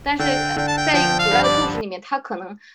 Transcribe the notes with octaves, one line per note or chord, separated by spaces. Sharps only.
D3 G5
D3 G5
A5
G5
F3 G5
F5
G2
D5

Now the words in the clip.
但是呃在一个古代的故事里面，他可能